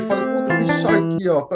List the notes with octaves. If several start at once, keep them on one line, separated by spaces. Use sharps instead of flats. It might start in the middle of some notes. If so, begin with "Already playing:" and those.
Already playing: A3
C4 G4
E3 F4
D4
E3 E4